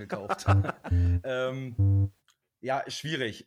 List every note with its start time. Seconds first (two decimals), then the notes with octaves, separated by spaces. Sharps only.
0.47 G2
0.90 F2
1.78 G2